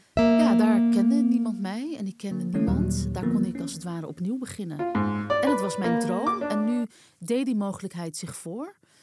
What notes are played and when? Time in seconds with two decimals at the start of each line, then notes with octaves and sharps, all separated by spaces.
0.17 A#3 E5
2.31 D3 A#3
2.54 D3 E3 A3 A#3 C#4 E4
2.67 D#2 A#2 D3 D#3 F#3 G3
3.22 D3 F3 A#3 B3
3.55 C#4
4.79 F4
4.95 G#2
5.30 D5
5.47 B4
5.84 A#3
6.27 D6
6.41 D4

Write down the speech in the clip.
Ja, daar kende niemand mij en ik kende niemand. Daar kon ik als het ware opnieuw beginnen. En het was mijn droom. En nu deed die mogelijkheid zich voor.